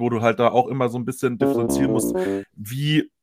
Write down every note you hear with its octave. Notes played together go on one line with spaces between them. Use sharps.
C#3
A#2
C#2
A2
A#1
F#3
G2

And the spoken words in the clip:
wo du halt da auch immer so 'n bisschen differenzieren musst, wie